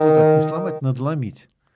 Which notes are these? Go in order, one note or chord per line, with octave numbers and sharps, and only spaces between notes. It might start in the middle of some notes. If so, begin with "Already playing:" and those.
Already playing: D#3